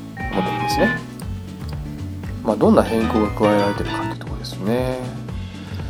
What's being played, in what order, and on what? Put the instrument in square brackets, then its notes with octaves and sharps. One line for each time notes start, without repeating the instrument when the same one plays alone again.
[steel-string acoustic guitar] C4 G5 [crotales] A#6 D7
[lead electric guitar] G#2 [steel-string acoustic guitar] D#3 F#3
[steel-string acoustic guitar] D#4 G4
[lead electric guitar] G#2 G#5 [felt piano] C6
[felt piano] E2 C3 A#3 [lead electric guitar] G2 G#3 [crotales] A6
[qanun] G5 A5
B3 D#5
C6
D#4 A4 A#4 C#5
B4 D6
E4 B4 A5 A#5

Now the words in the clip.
思ってるんですね。まあ、どんな変更が加えられてるかというとですね。